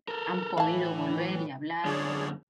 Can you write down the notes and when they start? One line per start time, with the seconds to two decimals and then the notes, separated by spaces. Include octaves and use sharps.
0.08 A4 A#4
0.58 A2 E3 F5 A5
1.85 F#2 D3 G#4 C#5 D5